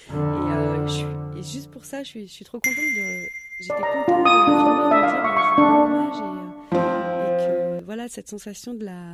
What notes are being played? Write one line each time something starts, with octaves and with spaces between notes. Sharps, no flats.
F2 D3
C7
D5
A#5
F4
D#6
D4
D5
E5
F5
C#6
C#6
D4
F3 C4